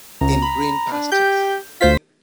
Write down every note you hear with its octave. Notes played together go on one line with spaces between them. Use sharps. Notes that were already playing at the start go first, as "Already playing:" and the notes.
C#2 A#5
B5
D4
G4 G6
D2 F4 C5 B6